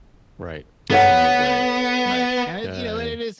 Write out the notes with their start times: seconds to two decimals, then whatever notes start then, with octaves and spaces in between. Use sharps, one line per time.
0.90 B3 A4 C#5 F#5